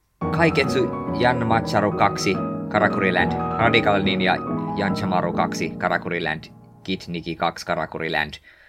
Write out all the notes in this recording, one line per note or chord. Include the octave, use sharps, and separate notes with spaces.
F#1 E2 D#3 C#6
D#6
E6
C#2 B2 A#3 C#4 D#6
B5
C#6
E2 C#3 F#3 C#4 B5
C#5
B4
E1 E2 D#3 C#5
B5
C#6
E2 D#3 F#3 D#6
D#6
E6
G#2 E3 A#3 C#4 D#6
B1 A#2 G#3 C#4 E6
D#6
E2 B2 A#3 G#5
F#5
D#6
E6
D#2 D#3 G#3 C#4 D#6
B1 A#2 F#3 A#3 C#4
D#6
G#2 E3 G#3 B3 C#6
B5
G#5
B5
A#1 G#2 D#3 E6
A#1 A#2 G#3